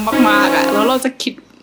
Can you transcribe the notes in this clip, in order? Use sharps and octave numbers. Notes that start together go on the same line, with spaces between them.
D#2 F3 C#4 D#4 C5